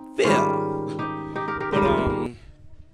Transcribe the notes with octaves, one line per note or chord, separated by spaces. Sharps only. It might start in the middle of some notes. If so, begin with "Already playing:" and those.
Already playing: C4 D#4
G#2 D#3 G3 C#4 F4
D#4 G4
D#4 G4
G4 A#4
G4 A#4
G#2 D#3 G3 G4 A#4
F4 G#4
A#3
A#3